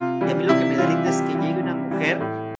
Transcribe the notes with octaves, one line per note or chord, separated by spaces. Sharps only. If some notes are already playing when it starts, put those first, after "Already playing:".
Already playing: C3 F4
E3 G3
C3 E4
E3 G3 F4
C3 G4
E3 G3
C3
E3 G3
A2